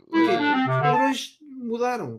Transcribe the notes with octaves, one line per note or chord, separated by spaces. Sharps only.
E4
A#3
D4
C4
C3
D3
A5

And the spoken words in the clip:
Porquê? Uh... Porque os padrões mudaram.